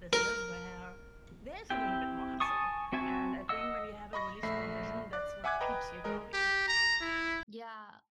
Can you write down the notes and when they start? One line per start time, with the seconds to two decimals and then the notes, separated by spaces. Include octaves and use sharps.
0.13 A#4
1.70 C4 E4 G4 G5
2.40 G#5 A5 C#6 D#6
2.92 C4 F#4 E5 G#5 A5
3.49 D#5 F#5 E6
4.13 D#5 B5 C#6 A#6
4.43 A#1 A3 E5 B5 B6 C7
5.13 D5 F#6
5.44 E5 F#5 G#5 D6 F#6 G#6
5.60 B4 D#5 G5 A#5
6.04 G#3 A#4 D#5
6.33 G4
6.68 A#5
7.01 E4